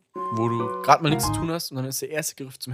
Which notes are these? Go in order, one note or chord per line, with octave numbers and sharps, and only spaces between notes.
F#3 C6
F#3 B4 D6
C3 G#3 E4 F#4 A#4 F5
D1 G#1 D#4 G#5 C6